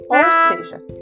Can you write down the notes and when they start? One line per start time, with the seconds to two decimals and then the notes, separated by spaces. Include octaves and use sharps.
0.13 D4
0.23 E4